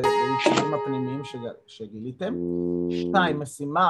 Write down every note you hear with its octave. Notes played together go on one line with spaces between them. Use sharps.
G#4 A#5
F2